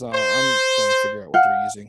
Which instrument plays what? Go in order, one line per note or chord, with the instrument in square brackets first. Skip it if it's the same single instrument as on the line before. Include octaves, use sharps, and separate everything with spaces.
[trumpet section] C5
[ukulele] F5 F#5